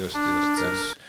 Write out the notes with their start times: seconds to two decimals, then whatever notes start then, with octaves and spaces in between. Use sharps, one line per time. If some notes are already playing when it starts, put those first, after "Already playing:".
0.14 D4
0.56 A#4